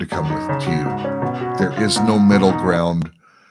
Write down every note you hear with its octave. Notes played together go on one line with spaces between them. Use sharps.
F#2
D#4
C#3
F#4
G#2
C#4
B2
F#4
C#3
F4
G#2
G#2
B2
D#4